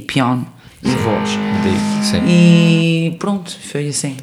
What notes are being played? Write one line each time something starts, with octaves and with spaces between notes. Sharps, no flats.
G#3 A#4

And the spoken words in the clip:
piano e voz. Daí, sim. E pronto, foi assim.